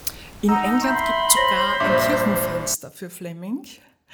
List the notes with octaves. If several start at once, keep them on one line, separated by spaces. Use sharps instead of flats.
D#4 F#5 A#5 E6
E5 B5 C6 G6
C5 C#5 A#6 F#7
A#1 G2 E5 D6